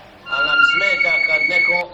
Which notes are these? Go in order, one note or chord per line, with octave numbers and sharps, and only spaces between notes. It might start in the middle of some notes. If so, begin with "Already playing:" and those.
F6
C#7